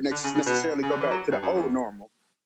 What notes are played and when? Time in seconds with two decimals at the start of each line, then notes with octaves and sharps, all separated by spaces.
0.11 D3
0.24 C#3
0.35 C#3
0.46 B2
0.83 C#3
0.91 D3
1.00 E3
1.10 F#3
1.31 G2
1.42 F#2
1.55 E2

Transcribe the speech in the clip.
necessarily go back to the old normal.